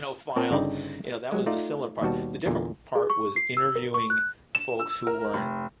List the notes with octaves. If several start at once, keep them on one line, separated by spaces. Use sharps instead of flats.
A#2 C4 A#4 C#5 A5
G1 C#3 D4 D#4 D5 G5
F#3 G#3
A3 D#4 F4 D5
D#2 B2 G3 F#4 A5
E2 A#2 D3
G#4
C#6
C7
E6
A#4
C#6
F#6
E7
E6
A#4
F1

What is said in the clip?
know, filed. You know, that was the similar part. The different part was interviewing folks who weren't